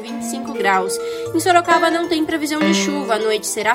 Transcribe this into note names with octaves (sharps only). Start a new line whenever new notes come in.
A#3
A#4
F4
G3